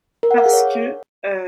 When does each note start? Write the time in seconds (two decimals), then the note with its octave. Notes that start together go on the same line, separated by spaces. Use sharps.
0.23 A#4
0.31 F#5
0.38 F5
0.46 G#4
0.53 C#5